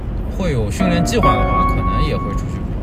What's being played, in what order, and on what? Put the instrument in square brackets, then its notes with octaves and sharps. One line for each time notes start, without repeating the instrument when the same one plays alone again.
[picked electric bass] B2 D3 A#3 [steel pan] D4 E5
[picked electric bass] D#2 F3 C4 [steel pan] F#4 C#5 F#5 [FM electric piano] C#6